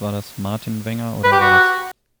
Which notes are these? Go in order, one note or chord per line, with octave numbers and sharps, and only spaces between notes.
B4
G4
F#4